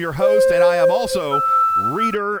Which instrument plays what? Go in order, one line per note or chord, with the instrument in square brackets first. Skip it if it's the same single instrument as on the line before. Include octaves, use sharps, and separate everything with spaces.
[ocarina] C5
E6